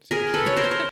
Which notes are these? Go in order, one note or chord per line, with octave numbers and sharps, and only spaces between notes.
G#4 A#4
A4 B4
C#5
A#4 C5
C5